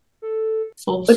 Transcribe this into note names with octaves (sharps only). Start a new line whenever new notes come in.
A4